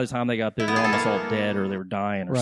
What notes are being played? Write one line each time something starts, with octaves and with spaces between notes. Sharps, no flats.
E4
B3
G#4
A4
A#3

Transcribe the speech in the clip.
the time they got there, they're almost all dead or they were dying or Right.